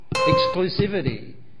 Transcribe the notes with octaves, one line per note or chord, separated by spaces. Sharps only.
C5